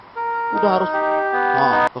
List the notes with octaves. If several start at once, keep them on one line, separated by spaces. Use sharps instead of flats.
A#4
D#4
G4
B3
D#4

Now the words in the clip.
Udah harus ke